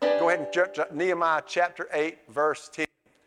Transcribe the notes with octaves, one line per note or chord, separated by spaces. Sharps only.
D4 G4 B4 D5 G#5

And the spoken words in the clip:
Go ahead and Nehemiah chapter 8, verse 10.